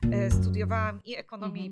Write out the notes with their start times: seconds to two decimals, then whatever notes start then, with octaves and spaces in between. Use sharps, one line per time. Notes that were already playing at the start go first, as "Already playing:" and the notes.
0.03 A#2
0.31 F#2